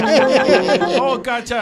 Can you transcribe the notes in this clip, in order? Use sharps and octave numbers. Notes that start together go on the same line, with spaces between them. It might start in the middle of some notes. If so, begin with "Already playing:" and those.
Already playing: A3
C4
F#3
F4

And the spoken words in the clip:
¡Oh, cacha!